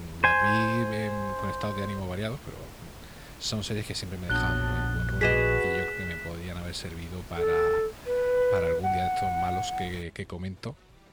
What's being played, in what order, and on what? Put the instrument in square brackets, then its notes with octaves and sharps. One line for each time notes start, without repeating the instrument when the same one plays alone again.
[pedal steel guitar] C5 G#5
[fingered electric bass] A#1 [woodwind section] F#3 B3 D4 [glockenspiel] F#6 G7
[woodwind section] F#4 B4 [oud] G#4 D5 D#5 [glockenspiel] B6 E7
[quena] A4
B4
F#5